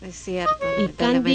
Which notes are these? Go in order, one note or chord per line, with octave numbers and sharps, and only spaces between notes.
D#5
C#5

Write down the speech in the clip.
Es cierto, Y